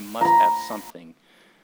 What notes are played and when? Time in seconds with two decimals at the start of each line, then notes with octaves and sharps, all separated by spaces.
0.21 A#5 B5